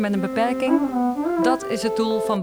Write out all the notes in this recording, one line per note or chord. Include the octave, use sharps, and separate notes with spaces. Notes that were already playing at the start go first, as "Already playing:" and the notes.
C4
E4
D4
C4
B3
D4
F4
E4
G4
A4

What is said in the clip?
met een beperking, dat is het doel van